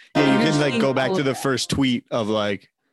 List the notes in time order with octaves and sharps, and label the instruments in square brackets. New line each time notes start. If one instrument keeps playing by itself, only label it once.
[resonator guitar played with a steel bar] D#4 F4 G4 C5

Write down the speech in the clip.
yeah, and you can like go back to the that. first tweet of like,